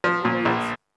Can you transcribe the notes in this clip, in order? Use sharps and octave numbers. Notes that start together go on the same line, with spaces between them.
F3
A#2
A#1